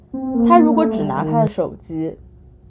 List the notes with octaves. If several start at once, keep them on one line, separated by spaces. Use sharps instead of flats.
C4
A#3
A#3
A#3
A3
G3
D#3